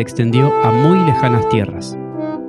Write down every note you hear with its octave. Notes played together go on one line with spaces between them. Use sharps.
A4
D#4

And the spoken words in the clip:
extendió a muy lejanas tierras.